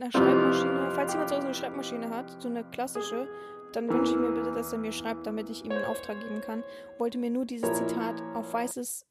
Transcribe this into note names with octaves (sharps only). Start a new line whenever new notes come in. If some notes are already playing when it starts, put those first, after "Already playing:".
F2 C3 E3 G3 C4 F4
G4
G#4
E2 E3 A#3
C#5
C5
A#2 F3 A#3 E4 C#5